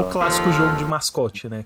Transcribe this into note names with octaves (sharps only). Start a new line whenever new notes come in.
D#2 F3 A4 F6